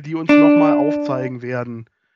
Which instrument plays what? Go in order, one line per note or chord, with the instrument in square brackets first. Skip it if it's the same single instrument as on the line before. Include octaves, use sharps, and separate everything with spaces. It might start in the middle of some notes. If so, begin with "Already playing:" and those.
[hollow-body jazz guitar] D4